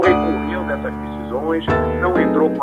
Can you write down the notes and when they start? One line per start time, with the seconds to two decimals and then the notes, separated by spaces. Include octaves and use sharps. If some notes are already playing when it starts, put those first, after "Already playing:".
0.03 D2 D3 D5 F#5 D6 D#6
1.68 D#2 B3 A4 E5 E6 A6
2.15 F#3 A3 B3 C4 D#4 G#4